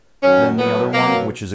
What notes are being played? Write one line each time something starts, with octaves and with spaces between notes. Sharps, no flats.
F#2 D#3 F#3 C#4
A2 F#3 B3
B2 F#3 A#3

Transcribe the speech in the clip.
than the other one, which is